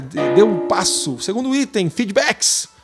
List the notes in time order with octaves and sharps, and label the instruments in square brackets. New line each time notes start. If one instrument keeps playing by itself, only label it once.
[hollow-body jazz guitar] C#4 D4 F4 B4 D5 D#5